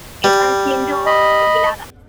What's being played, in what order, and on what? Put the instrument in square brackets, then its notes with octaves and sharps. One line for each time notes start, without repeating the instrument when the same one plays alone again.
[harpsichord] G3
[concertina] D#5 B5